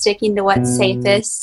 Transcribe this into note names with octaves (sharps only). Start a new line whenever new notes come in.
B2